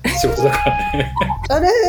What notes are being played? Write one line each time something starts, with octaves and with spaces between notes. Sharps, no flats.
F5
A#4
G#5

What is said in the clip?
仕事だからね。あれ、